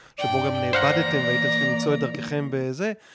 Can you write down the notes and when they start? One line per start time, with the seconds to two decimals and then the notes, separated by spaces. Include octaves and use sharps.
0.19 G2 D4 D5 G5
0.73 E3 A#3 C5 F5 F#5 A#5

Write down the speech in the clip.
שבו גם נאבדתם והייתם צריכים למצוא את דרככם בזה,